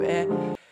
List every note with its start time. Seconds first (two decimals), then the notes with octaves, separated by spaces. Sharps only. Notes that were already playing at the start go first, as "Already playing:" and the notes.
Already playing: F#2 D#3 G3
0.29 D3 F3 G#3